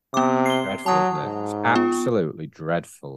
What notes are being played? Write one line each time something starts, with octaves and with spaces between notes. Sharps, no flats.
C3 B3 D6
C7 G7
F#3 A5 D#6
G#2
B3 F4